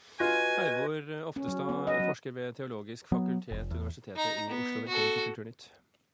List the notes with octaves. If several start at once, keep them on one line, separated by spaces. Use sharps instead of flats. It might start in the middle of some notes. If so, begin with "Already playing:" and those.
F4 F#4 B4 D#5 G#5
C#4
F#3
B3
D#5
F#3
F#3 B3
F1
E2
D#4 A#5
B3
F#4 A4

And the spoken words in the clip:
Eivor Oftestad, forsker ved Teologisk fakultet, Universitetet i Oslo. Velkommen til Kulturnytt.